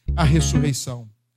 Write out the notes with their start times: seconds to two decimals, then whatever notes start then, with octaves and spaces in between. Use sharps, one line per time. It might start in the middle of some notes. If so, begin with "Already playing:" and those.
0.08 C#2
0.24 C#2
0.40 C#3
0.55 C#3 B3